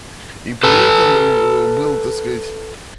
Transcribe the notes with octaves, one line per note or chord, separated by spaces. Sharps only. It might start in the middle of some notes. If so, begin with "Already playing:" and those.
A4 B4 A5